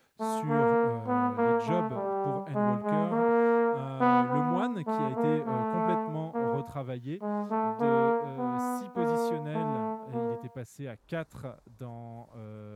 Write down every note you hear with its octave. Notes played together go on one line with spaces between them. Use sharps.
A3
A#3
B3
A#3
A3
G3
G#3
G#3
A#3
B3
B3
A3
A#3
A3
A#3
G#3
A3
A#3
B3
A#3
A3
A#3